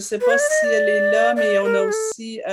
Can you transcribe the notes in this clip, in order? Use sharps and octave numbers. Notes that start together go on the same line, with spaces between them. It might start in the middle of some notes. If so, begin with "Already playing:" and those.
B4
C#5
D5
D#5
D5
D5
A#4
A4
G#4
A4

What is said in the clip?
sais pas si elle est là, mais on a aussi